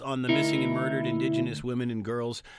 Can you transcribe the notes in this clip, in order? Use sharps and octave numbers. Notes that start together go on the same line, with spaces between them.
D2 D#4 E4 A#4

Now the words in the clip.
on the missing and murdered Indigenous women and girls